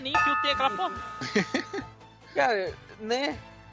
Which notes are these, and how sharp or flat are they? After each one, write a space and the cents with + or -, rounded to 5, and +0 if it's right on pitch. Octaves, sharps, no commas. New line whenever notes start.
F#5 -45 A5 +0 D#6 +15